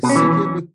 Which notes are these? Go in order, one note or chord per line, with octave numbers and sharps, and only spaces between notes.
B2
C#4
E3